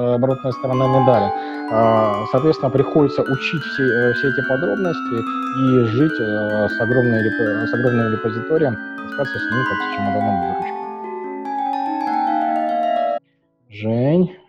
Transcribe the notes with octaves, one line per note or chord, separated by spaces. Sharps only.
B3
B3 D#6
D4 C#6
G4 C6
G#5
B3 G5
A4 F#5
D4
D4 F#5
B5
F#4
C6
G4 D6
C#6
G4 D6
G4 D#6
D4
F#4 D#6
A4 E6
A3
F#6
F6
A3
F#6
A#3 G6
G#6
A#3
G6
F#4 F#6
G6
A#3 F6
F#6
C4 F6
C4
F6
C4 E6
C4
E6
B3 D#6
D#6
B3 E6
D#4 F6
D#4
G6
A4 F#6
C4
A3 G6
E4 G6
F4 A6
G6
D4 G#6
A6
D4 G6
F6
A#3
G6
C#4 G#6
E6
A4
F#6
F#4
C#4
A3 G6
C#4
A3 D#6
F#6
A3
G#6
G6
D#4 F#6
C6
G#4
B5
C4 F#5
F5
C4 F#5
G4 G5
G4 G#5
A3 A5
A3
F#4
C#4
C#4 G#5
G5
C#4
A5
D#4 A5
G#5
A#3 F#5
G5
D#4 F5
D#5
A#3
D#5
B3 F5
E5
B3
D5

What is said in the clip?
оборотная сторона медали. А, соответственно, приходится учить все, э, все эти подробности и жить э, с, огромной, с огромным репозиторием, таскаться с ним как с чемоданом без ручки. Жень?